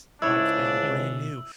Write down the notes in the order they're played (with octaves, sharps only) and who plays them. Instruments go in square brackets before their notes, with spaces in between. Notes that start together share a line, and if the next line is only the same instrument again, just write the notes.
[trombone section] C#2 G#2 C#3 [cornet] D4 [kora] E4 C#5 [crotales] E6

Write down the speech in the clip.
Wipes, baby, And brand he- new.